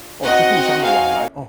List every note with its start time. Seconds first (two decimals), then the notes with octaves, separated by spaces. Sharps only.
0.23 C4 D#4 F#4 D#5 F#5
0.84 F5 G#5